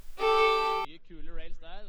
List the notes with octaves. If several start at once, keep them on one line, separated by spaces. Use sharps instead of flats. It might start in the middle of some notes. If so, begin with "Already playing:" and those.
G4 A4